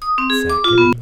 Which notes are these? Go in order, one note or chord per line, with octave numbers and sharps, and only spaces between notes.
D#6
C4
G#4
D6
F4
B3